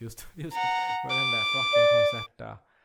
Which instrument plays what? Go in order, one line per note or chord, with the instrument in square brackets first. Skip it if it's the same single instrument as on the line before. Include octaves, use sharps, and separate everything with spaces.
[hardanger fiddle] F#5 A#5
D6
[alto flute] D5